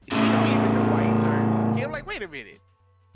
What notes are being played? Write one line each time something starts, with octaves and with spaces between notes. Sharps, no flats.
A2 C#3